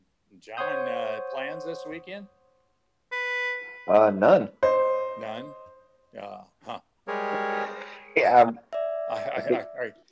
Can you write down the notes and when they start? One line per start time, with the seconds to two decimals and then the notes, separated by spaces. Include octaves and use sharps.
0.57 C5 C#5 F#5 C6 D#6 G6
3.12 B4
4.63 C5 D#5
7.08 G3 G#3 G4 G#4 A#4 C#5
8.73 D5 E5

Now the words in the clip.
John, uh, plans this weekend? Uh, none. None. Uh, huh. Yeah, I, I, I,